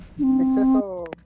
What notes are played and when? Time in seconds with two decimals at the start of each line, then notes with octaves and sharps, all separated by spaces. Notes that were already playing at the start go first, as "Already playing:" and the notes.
0.19 D4
0.23 C4